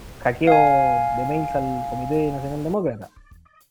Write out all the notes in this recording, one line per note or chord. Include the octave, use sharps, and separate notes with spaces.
F5 G#5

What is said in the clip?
hackeo de mails al Comité Nacional Demócrata,